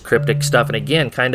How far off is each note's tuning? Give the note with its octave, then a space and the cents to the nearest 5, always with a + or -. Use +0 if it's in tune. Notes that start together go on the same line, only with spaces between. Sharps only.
D3 -30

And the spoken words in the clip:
cryptic stuff. And again, kind